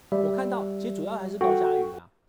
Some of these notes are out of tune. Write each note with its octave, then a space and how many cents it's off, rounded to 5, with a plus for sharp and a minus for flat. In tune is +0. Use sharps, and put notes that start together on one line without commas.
G3 +0 E5 +0
F#4 +0 A4 +0 G5 +0